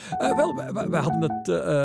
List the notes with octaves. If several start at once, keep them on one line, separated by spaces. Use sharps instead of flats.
F#5
F3 A3 F#5
A5
C3
D#3 F#3 A3
A2 F#5
F#5